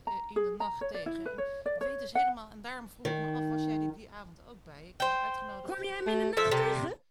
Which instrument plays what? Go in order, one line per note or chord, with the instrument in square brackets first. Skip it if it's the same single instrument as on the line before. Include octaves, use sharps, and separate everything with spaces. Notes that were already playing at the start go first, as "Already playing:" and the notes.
[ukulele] A#5
G#4
A#5
C#5
D5
E4
B4
C#5
D5
C#5
F#5
[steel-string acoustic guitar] D#3
[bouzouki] C5 G5
[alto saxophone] A3
[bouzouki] F3 E5 [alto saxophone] A4
[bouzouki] C3 G3